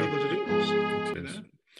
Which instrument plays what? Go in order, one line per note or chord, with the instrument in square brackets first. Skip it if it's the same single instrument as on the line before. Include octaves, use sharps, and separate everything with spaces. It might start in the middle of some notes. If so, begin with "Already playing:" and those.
Already playing: [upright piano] D3 F#3 A#3 C#4 [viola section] G#4
[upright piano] G#2 F3 G#3 B3 [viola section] G#4